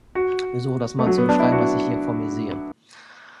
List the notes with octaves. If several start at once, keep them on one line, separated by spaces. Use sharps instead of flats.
F#4
A3
F#3
B3
D4
E4
F#4